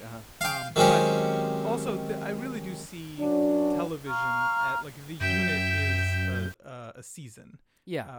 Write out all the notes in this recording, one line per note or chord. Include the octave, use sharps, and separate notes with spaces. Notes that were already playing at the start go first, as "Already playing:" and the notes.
F5 G5
D#3 F#3 G#3 C4 C#4 G4
F#2 F#3 D4
F5 A#5 C#6 F6
F#2 E5 G5 G6